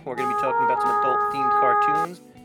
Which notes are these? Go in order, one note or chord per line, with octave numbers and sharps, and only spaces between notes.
G#4
A#4
G#4
G#4